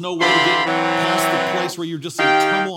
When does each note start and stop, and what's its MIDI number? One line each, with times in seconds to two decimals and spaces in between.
0.20 0.63 50
0.20 0.63 52
0.20 0.63 65
0.20 0.63 67
0.20 0.63 83
0.20 0.63 84
0.66 1.67 52
0.66 1.67 54
0.66 1.67 60
2.19 2.63 51
2.19 2.63 67
2.19 2.63 77
2.19 2.63 79